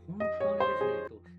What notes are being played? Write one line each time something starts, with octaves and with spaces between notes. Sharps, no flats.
D#5
C#5
C5
G#4